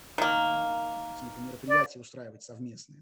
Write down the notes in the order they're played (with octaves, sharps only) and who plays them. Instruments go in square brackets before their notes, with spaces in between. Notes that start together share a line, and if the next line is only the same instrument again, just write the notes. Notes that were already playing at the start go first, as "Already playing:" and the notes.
[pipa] D#3 A#3
[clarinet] D5